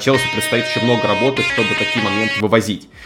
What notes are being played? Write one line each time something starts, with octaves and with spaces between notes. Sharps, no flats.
D#4
F4
C#4
D#4
D#4
C#4